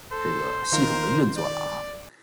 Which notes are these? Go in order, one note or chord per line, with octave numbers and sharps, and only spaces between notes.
A4 C5
D#3 D#4 F4 A#4
D5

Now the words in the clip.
这个系统的运作了啊。